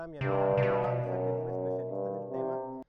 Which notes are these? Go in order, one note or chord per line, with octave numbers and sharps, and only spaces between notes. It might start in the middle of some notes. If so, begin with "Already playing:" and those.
G2 C3
C3
B2
F#2
F#2
G2
C3